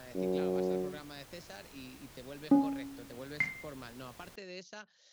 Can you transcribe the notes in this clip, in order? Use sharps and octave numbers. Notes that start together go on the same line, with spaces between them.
F#2
C#4
C7